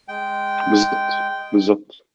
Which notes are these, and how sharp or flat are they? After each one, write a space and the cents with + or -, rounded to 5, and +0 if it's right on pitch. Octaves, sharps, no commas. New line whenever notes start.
G#3 +0 G5 -10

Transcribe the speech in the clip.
بالظبط. بالظبط.